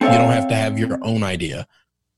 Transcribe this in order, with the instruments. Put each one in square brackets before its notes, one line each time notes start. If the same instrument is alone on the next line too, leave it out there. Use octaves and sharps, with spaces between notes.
[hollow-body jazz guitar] C4 A4 C#5 E5 F5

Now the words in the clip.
You don't have to have your own idea.